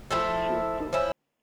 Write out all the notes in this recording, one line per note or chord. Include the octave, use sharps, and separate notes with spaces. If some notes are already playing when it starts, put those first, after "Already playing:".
F3 A3 E4 A4
F3 C#4 E4